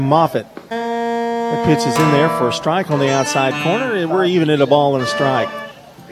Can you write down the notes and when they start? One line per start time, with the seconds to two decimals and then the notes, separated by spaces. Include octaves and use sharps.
0.71 A#3
1.96 E3 D5
2.91 G2
3.07 A4
3.26 D4
3.51 D3
5.00 A3 D5